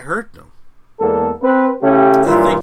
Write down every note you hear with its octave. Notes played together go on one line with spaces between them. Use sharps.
E2 G#3 A#3 B3 A4
C4 B4
C#3 A3 C#4 E4 G4
G2 A#2 E3 F#3 E4 F4